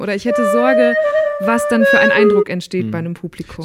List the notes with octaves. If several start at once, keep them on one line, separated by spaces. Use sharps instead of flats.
D5
D#5
D5
D#5
D5
D5
C#5
G#4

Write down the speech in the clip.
Oder ich hätte Sorge, was dann für ein Eindruck entsteht bei einem Publikum.